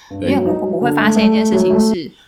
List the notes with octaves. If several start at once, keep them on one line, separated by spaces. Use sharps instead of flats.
G2
F#3
D#4
F#3
D3
A3
A3
A3
F#3
A3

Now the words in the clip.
因为我我会发现一件事情是，